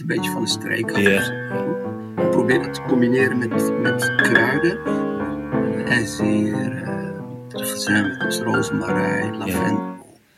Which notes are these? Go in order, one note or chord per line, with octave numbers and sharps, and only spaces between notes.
D3 F#3
A2
E3 A3
A6
G#6
B2 G6
G3 B3
A2
F3 G#3 C4
C#2
C3 E3
A2
E3 A3 C#4
B2 F#6
G6
G#3 C#4 G#6
G#6
D#2
D#3 G#3 C#4
D2
C3 E3 A3
D2
C3 F3 G#3
C3
E3 G3
B2
G#3 C4
C3 G6
G#6
G6
F3 A3 G6
D#2 F6
D3 F#3 B3
A2
F#3 A#3 C#4